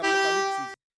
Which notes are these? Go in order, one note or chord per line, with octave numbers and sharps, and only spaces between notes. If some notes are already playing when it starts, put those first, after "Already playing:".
E4 G4